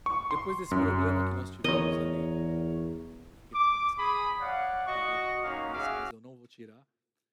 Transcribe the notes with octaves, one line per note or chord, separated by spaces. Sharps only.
C#6
C6
F#2
E2 A#4 C#5 D#5
D6
G#4 B5 D#6
C#5 D5 F5 F#5
F#4 D#5 C#6
A#3 C#4 D#4 F4 F#4 F5
C#4 F#4 G#4 E5 F5 D6